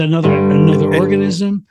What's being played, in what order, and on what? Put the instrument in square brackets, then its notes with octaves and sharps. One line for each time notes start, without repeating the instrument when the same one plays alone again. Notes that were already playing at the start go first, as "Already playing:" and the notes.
[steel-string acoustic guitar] G2 D3 G3